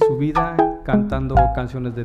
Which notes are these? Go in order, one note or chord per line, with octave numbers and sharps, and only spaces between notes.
A4
F#5 G#5 A5 D6 D#6 G#6
E4 G#4 G5 G#5
G#3
C2
A1 F5 G#5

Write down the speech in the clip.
su vida cantando canciones de